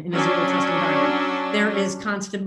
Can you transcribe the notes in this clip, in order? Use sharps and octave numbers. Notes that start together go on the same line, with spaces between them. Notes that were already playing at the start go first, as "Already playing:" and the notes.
F#3 C#4 D4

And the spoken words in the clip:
in a zero trust environment. There is constant